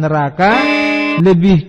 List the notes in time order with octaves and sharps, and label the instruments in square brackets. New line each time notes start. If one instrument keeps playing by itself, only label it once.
[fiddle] G#3 D4